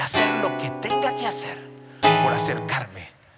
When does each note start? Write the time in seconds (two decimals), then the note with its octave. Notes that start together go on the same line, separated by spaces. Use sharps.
0.14 C3 D4 F#4 B4 E5
0.90 G#4
2.03 A2 D#3 E3 G#4 A4 B4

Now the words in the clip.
hacer lo que tenga que hacer por acercarme